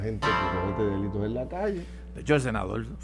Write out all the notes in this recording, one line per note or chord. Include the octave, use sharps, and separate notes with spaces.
F3 G3 A3 C4 E4